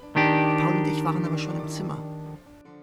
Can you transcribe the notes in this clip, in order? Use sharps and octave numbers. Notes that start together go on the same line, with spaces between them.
D#3 D4 G4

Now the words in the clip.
Paul und ich waren aber schon im Zimmer.